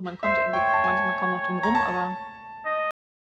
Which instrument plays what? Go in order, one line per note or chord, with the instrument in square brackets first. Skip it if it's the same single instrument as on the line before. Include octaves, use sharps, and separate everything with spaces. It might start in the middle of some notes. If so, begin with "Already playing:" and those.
[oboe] C5 [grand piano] E5
[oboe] C#5 [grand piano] G5
[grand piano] A5
G#5
A#5
A5
[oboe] D#5